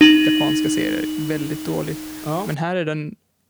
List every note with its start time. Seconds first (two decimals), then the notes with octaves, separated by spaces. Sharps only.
0.01 D#4 F#7